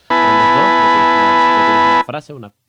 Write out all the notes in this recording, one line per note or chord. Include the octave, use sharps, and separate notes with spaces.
B3 E4 B4 G#5 A5 B5